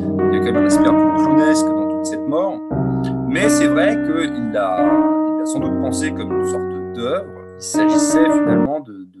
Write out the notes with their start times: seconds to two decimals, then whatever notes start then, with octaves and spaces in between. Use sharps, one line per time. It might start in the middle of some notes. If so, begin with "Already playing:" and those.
Already playing: F#2 D#3 G3
0.19 F#4
0.54 D4
0.72 D#4
0.90 D#4
1.09 D#4
1.26 D#4
2.71 C2 C3 F#3
3.42 D4
4.78 D4
4.86 D#4
5.58 F#2 F#3 C4
6.30 F#4
7.74 D#4
7.92 D4
8.10 D#4
8.29 D4
8.46 A2 F#3 A#3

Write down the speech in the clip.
Il y a quand même un aspect un peu clownesque dans toute cette mort. Mais c'est vrai qu'il l'a il sans doute pensé comme une sorte d'œuvre. Il s'agissait finalement